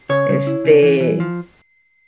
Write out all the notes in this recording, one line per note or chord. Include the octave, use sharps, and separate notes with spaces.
C#3 C#5
C#3
E4
C#3
E3
E3
F3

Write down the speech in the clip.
este,